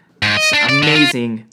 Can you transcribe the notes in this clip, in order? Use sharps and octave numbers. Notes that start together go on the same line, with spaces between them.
G#2
D#5
D4
D5
D3
F4